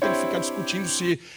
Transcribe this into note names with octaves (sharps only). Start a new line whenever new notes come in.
C4 D4 E4 G4 C5 C#5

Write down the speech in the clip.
tem que ficar discutindo se